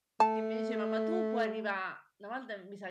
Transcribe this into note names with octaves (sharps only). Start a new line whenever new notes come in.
A3 A5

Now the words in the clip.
Che mi diceva: "Ma tu puoi arrivà" una volta mi sa